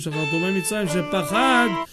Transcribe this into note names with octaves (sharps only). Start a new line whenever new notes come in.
A4 A5
D4 D5
E4 A#4 C6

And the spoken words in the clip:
של חרטומי מצרים, שפחד